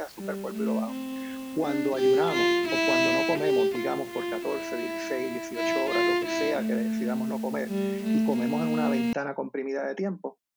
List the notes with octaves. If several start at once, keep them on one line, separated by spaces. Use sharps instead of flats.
G3
A3
C4
D4
G4
F4
E4
G4
F4
F4
E4
E4
F4
E4
A3
G3
A3
A#3